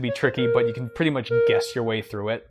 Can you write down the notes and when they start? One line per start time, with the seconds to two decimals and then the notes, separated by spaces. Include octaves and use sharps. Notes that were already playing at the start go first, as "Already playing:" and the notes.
0.08 C#5
0.23 C5
0.38 A#4
1.30 A#4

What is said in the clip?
be tricky, but you can pretty much guess your way through it.